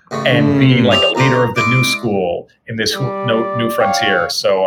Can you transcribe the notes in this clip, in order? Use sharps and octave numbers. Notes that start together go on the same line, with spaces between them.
A1 A2 C#3
F3 G4 E5 F7
D2 D4 C5 A#5
G#3 E4 D5 D7
G3 D5
C#5 F5 G5 C#6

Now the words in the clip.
and be Mm. like a leader of the new school in this hu- new frontier. So